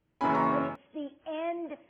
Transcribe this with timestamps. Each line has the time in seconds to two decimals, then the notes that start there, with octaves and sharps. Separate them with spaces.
0.21 F#1 F#2 E3 A#3 C#4 G#5 B5
0.35 A#5 C#6